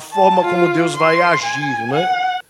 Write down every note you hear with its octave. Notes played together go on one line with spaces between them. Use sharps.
A5
F4
C6
G#5
F#5